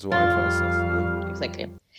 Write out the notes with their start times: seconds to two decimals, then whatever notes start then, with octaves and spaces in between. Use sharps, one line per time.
0.12 F2 G3 F4 F5